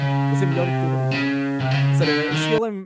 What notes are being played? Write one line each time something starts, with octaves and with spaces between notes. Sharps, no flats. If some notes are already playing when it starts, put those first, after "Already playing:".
Already playing: C#3
C3
C#3
C3
C#3
D3
D#3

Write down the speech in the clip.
Vou ser melhor do que o teu barista. Ou seja, cheguei lá,